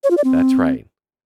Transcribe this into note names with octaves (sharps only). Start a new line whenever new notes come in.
C#5
F4
D5
C4